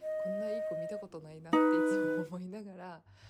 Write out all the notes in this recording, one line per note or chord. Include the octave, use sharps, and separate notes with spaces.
D#5
D#4 B4